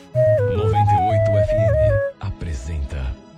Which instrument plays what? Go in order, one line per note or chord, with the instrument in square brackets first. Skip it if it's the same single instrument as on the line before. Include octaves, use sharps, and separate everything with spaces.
[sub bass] B2 [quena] D#5
[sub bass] A2
[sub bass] G#2 [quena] B4
[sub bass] F#2
[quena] G#4
[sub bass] G#2 [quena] A4
[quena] G#5
G#5
F#5
[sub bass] G#2 [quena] E5
[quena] D#5
D#5
[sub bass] A2 [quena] E5
[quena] C#5
D#5
[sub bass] G#2
[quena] C#5